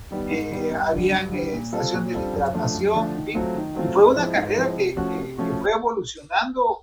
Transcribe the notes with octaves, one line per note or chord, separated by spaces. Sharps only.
D#3 G3 B3
G#2
D#3 G3 B3
G2
D3 G3
G2
D3 G3
A#2
G3 C4 F4 A4
A#2
G3 C4 F4 A4
F#2
D3 F3 A3 D4
F#2
D3 F3 A3 D4
D#3
F#3 A3 C4 F4
D#3
F#3 A3 C4 F4
G#2
F3 G#3 C4 E4
G#2
F3 G#3 C4 E4
C3
F3 A3 C#4 F#4
C3
F3 A3 C#4 F#4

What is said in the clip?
eh, habían estaciones de hidratación, en fin, y fue una carrera que, que fue evolucionando